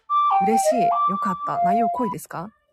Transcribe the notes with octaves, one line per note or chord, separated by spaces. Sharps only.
D6
G5
G5
D#5
F5
D6
D6
F5
B5